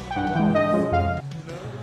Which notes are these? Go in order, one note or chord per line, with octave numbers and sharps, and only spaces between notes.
G5
G2 F#5
E3 G#3 G5
D3 D#5
F3 G#3 C#4
F2 F5